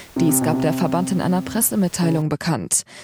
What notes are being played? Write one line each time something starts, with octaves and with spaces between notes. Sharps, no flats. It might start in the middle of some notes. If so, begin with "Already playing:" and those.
C3
C3
B2
C3
C#3